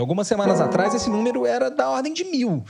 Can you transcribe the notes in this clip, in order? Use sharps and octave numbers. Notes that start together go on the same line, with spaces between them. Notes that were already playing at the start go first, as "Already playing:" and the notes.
G3 A#3 F#4 B4 C5 D#5
C#5 G5 G#5 C#6
A#5